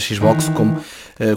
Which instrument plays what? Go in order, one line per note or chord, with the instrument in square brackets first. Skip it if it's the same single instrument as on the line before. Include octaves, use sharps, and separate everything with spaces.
[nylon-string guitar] D#3 E3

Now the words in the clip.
Xbox como, eh,